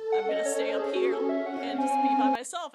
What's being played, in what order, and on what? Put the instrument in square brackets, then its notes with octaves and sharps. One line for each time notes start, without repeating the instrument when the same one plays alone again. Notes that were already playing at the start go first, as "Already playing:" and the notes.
Already playing: [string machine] A4
[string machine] C#4 [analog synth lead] F#5
[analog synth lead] D#5
C#5
C5
G#4
F#4
A4
E5
[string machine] C4 [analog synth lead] F#5
[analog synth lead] G#5